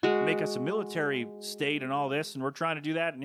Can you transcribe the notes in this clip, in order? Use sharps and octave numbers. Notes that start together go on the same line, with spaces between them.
G#3 F#4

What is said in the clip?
make us a military state and all this, and we're trying to do that, and